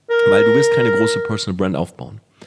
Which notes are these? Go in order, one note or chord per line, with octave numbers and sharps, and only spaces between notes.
A#4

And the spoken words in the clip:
Weil du wirst keine große Personal Brand aufbauen.